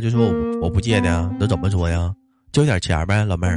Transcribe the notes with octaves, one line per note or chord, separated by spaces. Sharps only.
A#3
B3
C4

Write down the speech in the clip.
就说我我不借的，都怎么说呀？交点钱呗，老妹儿。